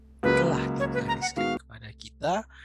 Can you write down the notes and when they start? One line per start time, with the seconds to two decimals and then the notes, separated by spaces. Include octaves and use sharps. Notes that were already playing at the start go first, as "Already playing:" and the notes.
0.23 C#2 C#3 F#3 A#3 B4
0.80 C#5
0.94 B4
1.08 A#5
1.22 F#5
1.36 D#3 G#3 B3 F#4 F5